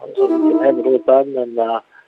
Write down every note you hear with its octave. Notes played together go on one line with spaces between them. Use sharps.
G4
E4
D#4
E4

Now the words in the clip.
So we can have it all done and uh,